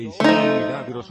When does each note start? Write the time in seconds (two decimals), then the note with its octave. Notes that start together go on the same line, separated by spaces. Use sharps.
0.20 A3
0.24 D#4
0.29 F3